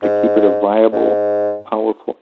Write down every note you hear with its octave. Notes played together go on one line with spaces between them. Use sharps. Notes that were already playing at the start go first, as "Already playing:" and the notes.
G#2
G#2